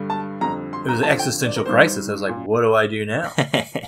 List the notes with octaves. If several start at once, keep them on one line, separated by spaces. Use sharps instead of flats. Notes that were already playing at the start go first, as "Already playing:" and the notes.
Already playing: G2 D3 G3
A5
F2 D3 G3 A#5
C6
A#5
F2 D3 F3 A5
G5
D5
A#4
G2 D#3 G3 C5
A#2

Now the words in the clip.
It was an existential crisis. I was like, "What do I do now?"